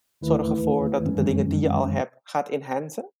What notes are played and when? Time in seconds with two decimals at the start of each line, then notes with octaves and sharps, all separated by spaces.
0.21 D#2 D#3 A3 E4 B4
1.06 F#2 D#3 G#3 C#4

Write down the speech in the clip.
Zorg ervoor dat de dingen die je al hebt gaat enhancen.